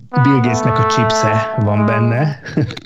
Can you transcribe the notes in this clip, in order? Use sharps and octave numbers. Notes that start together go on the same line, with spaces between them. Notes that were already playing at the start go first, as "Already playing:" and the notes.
B3
A3
G#3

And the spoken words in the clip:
Bill Gatesnek a chipse van benne,